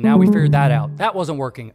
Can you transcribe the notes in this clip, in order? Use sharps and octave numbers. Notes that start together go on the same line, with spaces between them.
A3
F#3
G#3
D3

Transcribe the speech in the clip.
Now we figured that out. That wasn't working.